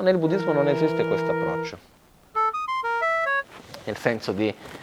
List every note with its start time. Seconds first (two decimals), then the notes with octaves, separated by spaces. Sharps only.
0.24 E3 A#4
2.35 A4
2.54 D#6
2.68 C6
2.83 A#4
3.01 E5
3.26 C#5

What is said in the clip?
Nel buddismo non esiste questo approccio. Nel senso di